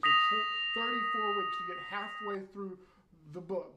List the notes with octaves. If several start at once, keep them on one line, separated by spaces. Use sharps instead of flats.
D#6 A#6 B6 F7